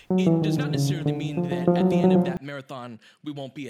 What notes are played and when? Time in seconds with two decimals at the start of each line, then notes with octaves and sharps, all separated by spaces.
0.10 F#3
0.27 E3
0.42 D#3
0.58 D3
0.74 C#3
0.90 D3
1.06 D3
1.37 F3
1.52 F3
1.67 F3
1.80 F#3
1.92 F3
2.04 F#3
2.15 F3